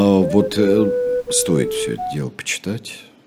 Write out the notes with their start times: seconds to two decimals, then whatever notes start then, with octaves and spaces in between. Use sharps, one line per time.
0.21 C5
0.29 D5
0.39 C5
0.56 B4
1.27 B4
1.62 A4
1.98 F#5